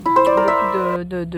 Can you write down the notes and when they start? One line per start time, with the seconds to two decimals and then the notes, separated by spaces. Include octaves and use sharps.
0.06 E4
0.16 C5
0.27 D5
0.37 A#4
0.48 E5